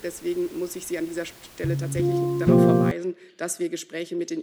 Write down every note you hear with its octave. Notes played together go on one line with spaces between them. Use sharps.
C#3
C#3 F4
B2 F3 A#3 F4 G4 C5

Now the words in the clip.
Deswegen muss ich Sie an dieser Stelle tatsächlich darauf verweisen, dass wir Gespräche mit den